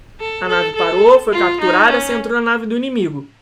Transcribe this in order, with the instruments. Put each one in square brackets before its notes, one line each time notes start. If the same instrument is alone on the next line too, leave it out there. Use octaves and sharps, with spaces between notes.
[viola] A4
A4
A4
F4
D#4
C#4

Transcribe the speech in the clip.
A nave parou, foi capturada, você entrou na nave do inimigo.